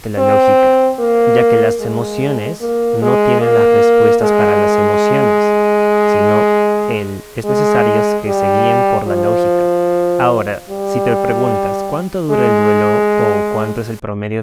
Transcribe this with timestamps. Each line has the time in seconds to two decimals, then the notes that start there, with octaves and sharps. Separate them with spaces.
0.18 C4
0.99 A#3
1.81 G#3
2.61 A#3
3.02 G#3
3.41 A#3
4.23 G#3
7.46 G#3
8.27 G3
9.08 F3
10.70 G3
12.31 G#3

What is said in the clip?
de la lógica, ya que las emociones no tienen las respuestas para las emociones sino es necesario que se guíen por la lógica. Ahora, si te preguntas cuánto dura el duelo o cuánto es el promedio